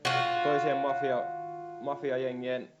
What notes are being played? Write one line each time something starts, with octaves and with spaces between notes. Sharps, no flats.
F4 F#4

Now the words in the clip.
toisien mafia, mafiajengien